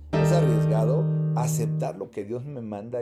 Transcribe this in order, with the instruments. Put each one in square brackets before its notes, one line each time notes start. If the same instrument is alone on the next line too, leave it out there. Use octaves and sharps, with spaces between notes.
[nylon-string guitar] D#3 G3 D#4 A4 E5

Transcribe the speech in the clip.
Es arriesgado aceptar lo que Dios me manda.